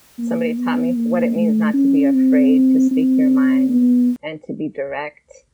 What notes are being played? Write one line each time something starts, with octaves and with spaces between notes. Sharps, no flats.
A#3
B3
A#3
A3
C#4
C4
C4
B3